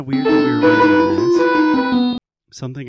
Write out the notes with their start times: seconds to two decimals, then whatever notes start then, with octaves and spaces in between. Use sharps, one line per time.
0.13 C4
0.25 D#4 A4
0.38 D4
0.62 D#4 B4
0.73 E4
0.81 D#4
1.00 E4
1.10 E4
1.18 F4
1.36 E4 B4
1.55 D#4
1.74 C4
1.92 B3